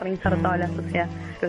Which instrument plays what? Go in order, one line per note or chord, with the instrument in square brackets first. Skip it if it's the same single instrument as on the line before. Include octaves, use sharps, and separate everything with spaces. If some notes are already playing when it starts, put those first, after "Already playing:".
[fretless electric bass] F#2 E3